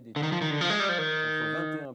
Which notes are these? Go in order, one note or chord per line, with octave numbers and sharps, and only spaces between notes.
D3
D#3
F3
D#3
D3
F3
G#3
G3
F3
D#3